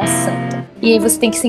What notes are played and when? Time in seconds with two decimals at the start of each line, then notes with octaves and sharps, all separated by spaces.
0.01 C3 F3 A#3 E4
0.84 D#4
0.93 E4
1.02 D#4
1.26 E4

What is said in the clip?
a santa. E aí você tem que se